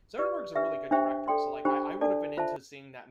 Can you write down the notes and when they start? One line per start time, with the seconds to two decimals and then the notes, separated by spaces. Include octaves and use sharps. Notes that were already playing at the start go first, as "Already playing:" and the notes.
0.18 G4 B4 D5
0.56 D4 G4 B4 E5
0.91 D4 G4 C5 E5 G5
1.28 A4 D5 G5 C6
1.65 D4 G4 C5 G5 B5
2.01 D4 A4 D5 A5
2.37 F4 C5 E5 A5